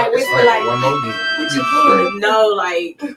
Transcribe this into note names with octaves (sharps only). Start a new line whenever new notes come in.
F#4 B5
C#6 E6
E5 G6
D6 E6